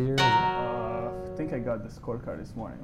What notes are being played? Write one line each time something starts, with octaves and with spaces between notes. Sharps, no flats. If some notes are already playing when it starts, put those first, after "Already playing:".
F#3 A#4 F#5